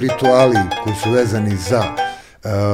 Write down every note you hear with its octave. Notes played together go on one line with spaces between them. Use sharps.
F3 A#3 D#5
D3 G5
F3 A#3 G#5
D3 G5
F3 G#5
A#3
D3 A5
F3 A#3 G#5
D3
G3 B3
D3
G3 B3
D3 G#5
G3 B3 G5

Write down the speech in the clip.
rituali koji su vezani za uh,